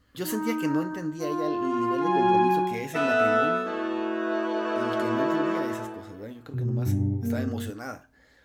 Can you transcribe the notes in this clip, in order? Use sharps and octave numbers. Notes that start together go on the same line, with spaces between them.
D#4
F4
F#3 G#5
B3 A4 E5
A3 E4 F#4 B4 D#5 E5
B2
G2
A#3